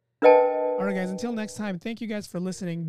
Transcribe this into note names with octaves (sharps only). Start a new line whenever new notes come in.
D4 A#4 B4 D#5 G5 A5